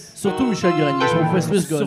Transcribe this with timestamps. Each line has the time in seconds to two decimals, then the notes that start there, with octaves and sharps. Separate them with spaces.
0.25 D#3 F#4 E6
0.62 F4
1.00 A#2 D#3 E3 A4 B4 G5